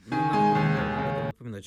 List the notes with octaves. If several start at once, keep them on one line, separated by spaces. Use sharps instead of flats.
D#3 G#5
G#3 G#5
D#2
D#2
C#3